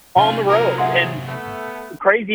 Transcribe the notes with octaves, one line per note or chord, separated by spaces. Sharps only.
C3 C#4 D#4 F4
D3 F3 F#3 A#4
G#4 E5 F#5 C6
A3 B3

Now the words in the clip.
on the road, and crazy